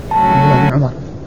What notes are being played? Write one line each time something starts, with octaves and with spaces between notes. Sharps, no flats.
C#3 F#3 A3 C#4 F#4 A5